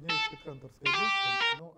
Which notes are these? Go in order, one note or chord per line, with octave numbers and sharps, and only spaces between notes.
A4
F4
G4
A#4